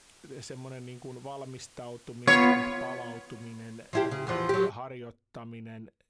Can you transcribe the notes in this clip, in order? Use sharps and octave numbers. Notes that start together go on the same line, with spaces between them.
B3 F4 C#5
F3 E4 G4
C#3
E2 E3 F3
F#3 G4